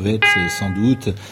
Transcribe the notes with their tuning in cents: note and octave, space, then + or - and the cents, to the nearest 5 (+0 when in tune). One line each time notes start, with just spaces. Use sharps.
G#4 -30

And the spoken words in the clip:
euh, sans doute,